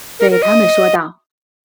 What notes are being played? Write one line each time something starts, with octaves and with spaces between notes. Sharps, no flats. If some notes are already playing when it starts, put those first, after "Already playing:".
A#4
A#4
D#5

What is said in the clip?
对他们说道